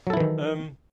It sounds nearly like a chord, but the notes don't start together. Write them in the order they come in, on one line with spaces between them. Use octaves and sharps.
F#3 A4 E4 E3 D#3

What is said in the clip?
Ähm,